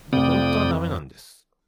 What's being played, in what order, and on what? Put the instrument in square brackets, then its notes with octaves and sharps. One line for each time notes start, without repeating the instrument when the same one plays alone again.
[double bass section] F2 [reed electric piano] C3 A3 [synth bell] C4 [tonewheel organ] D5 G5 D#6